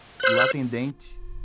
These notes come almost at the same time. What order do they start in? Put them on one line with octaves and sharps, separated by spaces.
F#6 C5 E6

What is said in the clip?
e o atendente